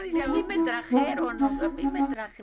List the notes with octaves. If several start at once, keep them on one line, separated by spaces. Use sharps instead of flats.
E4
C#4
E4
E4
B3
C#4
E4
C#4
E4
C#4
C#4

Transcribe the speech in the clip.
dice, a mí me trajeron, ¿no? a mí me traje,